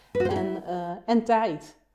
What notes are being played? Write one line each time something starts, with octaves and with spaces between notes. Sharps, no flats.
B4
F#4
C5
G#4
E4